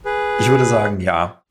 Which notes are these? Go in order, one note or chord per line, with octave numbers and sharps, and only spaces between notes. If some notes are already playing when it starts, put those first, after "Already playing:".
G#4 B4